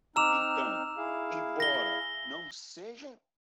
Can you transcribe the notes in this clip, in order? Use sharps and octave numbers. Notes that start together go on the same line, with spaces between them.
C4 D#4 A#5 D6 E6 F6 E7 F7
E4 G#4 F5
A#6 G7